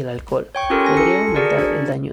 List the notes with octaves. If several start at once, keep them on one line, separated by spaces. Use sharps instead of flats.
C#5 G5 C#6
C#4 F4 G4 A4 A#4
G#5 A#6
A4 C#7
F#4 G#4 A#4 D5
D4